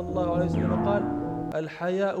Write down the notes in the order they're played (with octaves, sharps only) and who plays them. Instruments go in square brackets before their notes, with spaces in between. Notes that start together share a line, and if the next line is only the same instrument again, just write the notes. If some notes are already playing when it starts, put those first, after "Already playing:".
Already playing: [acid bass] F2
[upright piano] D#3
E2
[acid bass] F#2 [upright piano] A3
[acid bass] B2 [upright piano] F4
[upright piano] D4
E3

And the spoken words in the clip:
الله عليه وسلم قال الحياء